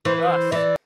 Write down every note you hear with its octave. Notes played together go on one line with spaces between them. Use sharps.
E3 C5
B4
C5
E3 D5 E5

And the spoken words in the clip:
us